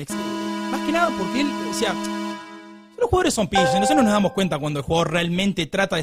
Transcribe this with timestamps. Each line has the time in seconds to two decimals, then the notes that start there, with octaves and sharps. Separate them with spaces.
0.10 G#3 E4
3.55 C5 G5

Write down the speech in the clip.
Eh, eh, más que nada porque él, o sea, Los jugadores son pillos, y nosotros nos damos cuenta cuando el jugador realmente trata de